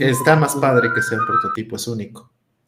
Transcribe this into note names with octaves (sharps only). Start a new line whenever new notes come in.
C6
B5
F6
F#6
G6
D#6
E6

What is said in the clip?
Está más padre que sea un prototipo, es único.